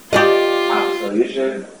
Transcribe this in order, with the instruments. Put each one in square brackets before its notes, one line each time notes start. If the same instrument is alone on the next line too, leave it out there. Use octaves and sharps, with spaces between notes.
[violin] F4 [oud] G4 D5 D#5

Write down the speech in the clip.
افزایش